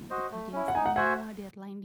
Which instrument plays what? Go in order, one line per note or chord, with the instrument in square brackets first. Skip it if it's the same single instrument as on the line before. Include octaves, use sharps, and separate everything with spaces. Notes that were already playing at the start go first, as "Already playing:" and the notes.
[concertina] F#4 C5 D#5
A3
C#4 E4
[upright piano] F#5
[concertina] D#4 [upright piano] G#5
[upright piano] F#5
[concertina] F#4 C5 E5 G#5 [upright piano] F#5